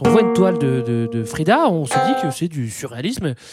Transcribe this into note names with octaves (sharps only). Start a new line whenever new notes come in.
F#3 A#3
G#3 B3 C4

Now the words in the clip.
on voit une toile de, de- de Frida, on se dit que c'est du surréalisme.